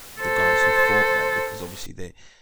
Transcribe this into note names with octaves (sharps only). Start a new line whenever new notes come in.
A4 C5